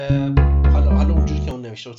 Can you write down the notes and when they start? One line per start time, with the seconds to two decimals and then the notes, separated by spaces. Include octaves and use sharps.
0.10 C#3
0.36 C#2
0.64 C#2
0.91 G3
1.17 D2